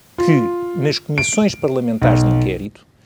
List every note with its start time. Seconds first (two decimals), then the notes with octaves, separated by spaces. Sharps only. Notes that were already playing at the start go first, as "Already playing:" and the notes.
0.18 F4
1.18 D7
2.02 B1